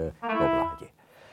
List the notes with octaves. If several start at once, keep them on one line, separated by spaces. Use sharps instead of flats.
A#3
A3
E4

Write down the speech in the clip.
vo vláde.